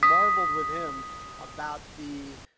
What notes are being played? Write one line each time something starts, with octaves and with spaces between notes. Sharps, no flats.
D#6 B6